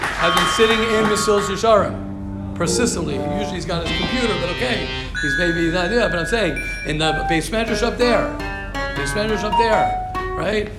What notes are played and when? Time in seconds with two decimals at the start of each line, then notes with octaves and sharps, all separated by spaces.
0.20 C#6 D#6 F6 F#6 G7
1.78 G2
2.64 F3 G#4 A#4
3.12 D3
3.86 G4 C5
5.15 F#6 G#6 A6
6.56 D7
7.03 G5
7.68 G#3
8.01 D4
8.39 G3
8.74 C#4
8.96 C#3
9.29 A#2
9.52 A#5
9.72 F#5
10.15 F#4